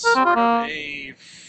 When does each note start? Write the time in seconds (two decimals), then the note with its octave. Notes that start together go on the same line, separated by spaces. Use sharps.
0.05 A#4
0.15 C4
0.25 F4
0.35 A#3